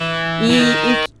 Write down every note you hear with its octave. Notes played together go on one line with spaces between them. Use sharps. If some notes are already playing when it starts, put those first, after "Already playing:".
Already playing: E3
E3
D#3